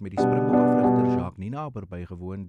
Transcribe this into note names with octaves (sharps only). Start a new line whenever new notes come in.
B2 G3 B3 D4
B2 G3 B3 D4
B2 G3 B3